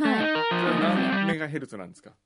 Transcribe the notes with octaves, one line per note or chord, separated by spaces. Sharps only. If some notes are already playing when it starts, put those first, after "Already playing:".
A3
D#4
A#4
F3
D#4
G3
C4
G3